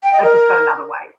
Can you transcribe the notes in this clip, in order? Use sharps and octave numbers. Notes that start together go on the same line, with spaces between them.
G5
D#5
A#4